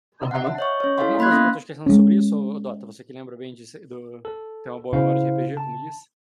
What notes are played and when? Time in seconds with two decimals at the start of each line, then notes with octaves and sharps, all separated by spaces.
0.31 E5 F#5
0.58 C#5 D#5 C#6
0.80 C#4 C#5
0.98 E4 A4 D#5 F5 C6
1.19 A#3 B5 C6 F#6 G#6
1.31 B3 C#4 F5 D#6 A#6
1.86 G#3 C#4
4.25 A4
4.93 C#3 E4 C5 F5
5.57 A5